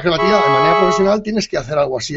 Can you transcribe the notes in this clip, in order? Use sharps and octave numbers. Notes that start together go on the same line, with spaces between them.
G#4 E5 B5 C#6